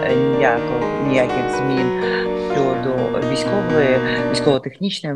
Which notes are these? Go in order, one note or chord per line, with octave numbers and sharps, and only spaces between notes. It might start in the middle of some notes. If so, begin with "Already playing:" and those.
Already playing: D#3 A#4
A#3
D4
D#3
G#3
D4
F#4
B4
F#3
A#3
D4
F4
B2
A#3
D#4
B2
B2
A#3
D4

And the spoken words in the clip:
е, ніяких, ніяких змін щодо військової, військово-технічної